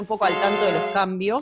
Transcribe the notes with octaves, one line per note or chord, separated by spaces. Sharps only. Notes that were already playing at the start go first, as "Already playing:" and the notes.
F#3 G#3 A4 F5 C6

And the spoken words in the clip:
un poco al tanto de los cambios.